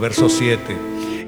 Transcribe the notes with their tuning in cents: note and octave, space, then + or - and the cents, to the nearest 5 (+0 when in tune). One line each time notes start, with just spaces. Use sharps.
E4 -25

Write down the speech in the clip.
verso 7.